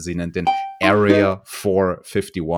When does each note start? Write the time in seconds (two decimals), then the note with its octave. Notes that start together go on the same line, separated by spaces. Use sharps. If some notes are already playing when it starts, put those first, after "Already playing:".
0.47 G5
0.83 D#4
1.10 D#4 B4 D#5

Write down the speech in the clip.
sie nennt den Area 451.